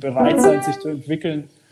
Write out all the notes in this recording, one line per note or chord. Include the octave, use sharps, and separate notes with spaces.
B3
E4
C#4
B3
G4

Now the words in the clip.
bereit sein, sich zu entwickeln,